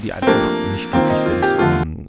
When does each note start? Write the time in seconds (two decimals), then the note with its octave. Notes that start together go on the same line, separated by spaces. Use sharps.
0.22 C4
0.27 F3 A3 A#3 D4 G4
0.93 D#3 A#3 C4 F4
1.10 D#4
1.26 F4
1.42 G4
1.58 D3 F3 A3 F4